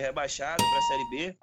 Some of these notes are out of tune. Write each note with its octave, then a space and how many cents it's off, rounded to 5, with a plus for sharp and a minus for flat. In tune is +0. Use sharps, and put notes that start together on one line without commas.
A#5 +15